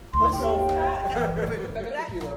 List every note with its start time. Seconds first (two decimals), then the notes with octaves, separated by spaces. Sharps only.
0.13 D2 C6
0.33 G1 D#2 G5
1.10 E3